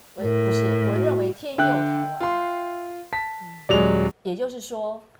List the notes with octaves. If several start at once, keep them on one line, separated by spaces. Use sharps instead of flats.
A2 A#4
F#4
D3 E5 G5 F#6
F4 C6
A5 B6
D#1 F#3 G#3 D5 F7